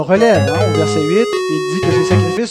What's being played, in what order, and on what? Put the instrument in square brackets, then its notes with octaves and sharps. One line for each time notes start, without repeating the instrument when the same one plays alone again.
[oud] E3
[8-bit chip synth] D#5
[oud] G#2 [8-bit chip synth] C#5
[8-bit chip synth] B4
[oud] G#2
[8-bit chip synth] A4
G#4
F#4
[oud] C#3
B2
G#2